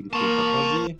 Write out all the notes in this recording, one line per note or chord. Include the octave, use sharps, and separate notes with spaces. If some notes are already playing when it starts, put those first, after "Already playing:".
A#3 A5 C6 C#6